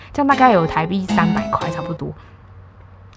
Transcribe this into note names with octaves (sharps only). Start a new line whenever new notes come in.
D#2 C4 G#4 G5
D2 G#3 B3 F#5 A#5
E5
E3 D#4 C5